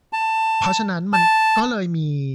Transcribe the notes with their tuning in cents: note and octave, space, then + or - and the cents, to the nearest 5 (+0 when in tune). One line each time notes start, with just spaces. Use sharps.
A5 +15
A5 +0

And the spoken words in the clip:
เพราะฉะนั้นมันก็เลยมี